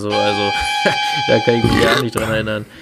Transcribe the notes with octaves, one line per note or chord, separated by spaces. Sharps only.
G5 G#5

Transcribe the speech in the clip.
so? Also, da kann ich mich ja nicht dran erinnern,